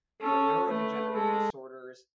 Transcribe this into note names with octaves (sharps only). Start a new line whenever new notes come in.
C#4 A4
A3 B4
G#3 A4